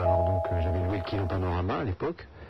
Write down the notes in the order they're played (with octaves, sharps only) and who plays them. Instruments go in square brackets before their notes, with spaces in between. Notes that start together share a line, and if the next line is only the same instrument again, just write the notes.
[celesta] D#5 E5 G#5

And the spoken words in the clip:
Alors donc euh, j'avais loué le Kino Panorama à l'époque.